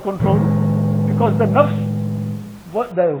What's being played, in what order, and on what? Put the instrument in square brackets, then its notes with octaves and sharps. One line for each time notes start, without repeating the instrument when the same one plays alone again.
[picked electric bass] A2 D#3 F3 G#3